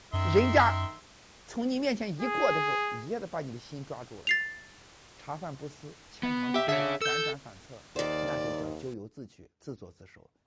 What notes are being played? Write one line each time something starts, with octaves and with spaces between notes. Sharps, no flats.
F#2 D#3 E5 C6
G#4
A6 C7 F7
B3
G4 E5
D3 G#4 C#5 E5
A4 E6 G6
D#2 D#3 C5 D5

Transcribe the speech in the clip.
人家从你面前一过的时候，一下子把你的心抓住了。茶饭不思，牵肠挂肚，辗转反侧，那就叫咎由自取，自作自受，